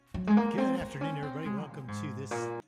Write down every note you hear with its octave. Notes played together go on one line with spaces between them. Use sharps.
F#3
G#3
A#3
C4
C4
C#4
C4
G#3
A#2
G#2
A#2